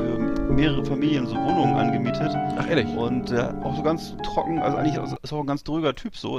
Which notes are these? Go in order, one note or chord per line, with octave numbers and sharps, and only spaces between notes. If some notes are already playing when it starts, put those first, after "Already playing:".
Already playing: E3 A3 D5
C#4
C#3
A3
E3
C#4 G5
G5
C#3 F#5
F5
G3
E5
D3 F5
F#5
D#2
D#2
G3
D3
D#2 G5
D#2
G#3 G#5
G5
E3
F#5
C3 F5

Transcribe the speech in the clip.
für mehrere Familien so Wohnungen angemietet Ach ehrlich? und äh, auch so ganz trocken, also eigentlich ist auch ein ganz dröger Typ so,